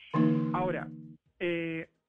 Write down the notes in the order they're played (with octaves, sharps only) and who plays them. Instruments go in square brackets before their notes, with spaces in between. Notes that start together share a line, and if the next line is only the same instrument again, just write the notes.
[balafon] D3 E3 A#3 D#4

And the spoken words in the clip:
Ahora, eh,